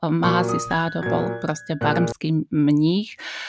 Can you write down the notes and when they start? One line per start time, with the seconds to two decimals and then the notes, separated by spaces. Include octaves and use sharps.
0.23 A#2 F#3 C#6
0.49 D#6
0.71 G#6
0.76 F#6
1.02 A#2 F#3 G#6
1.81 A#2 G#3 F#6